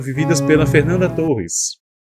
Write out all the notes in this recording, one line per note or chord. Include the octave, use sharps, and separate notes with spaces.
C#3 C#4
B1 C#3
E3